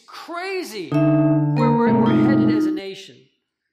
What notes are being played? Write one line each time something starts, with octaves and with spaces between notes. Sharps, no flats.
D3 D#4 E5
A#3 A#4 A#5
G#2 C3 A3
D#4 F4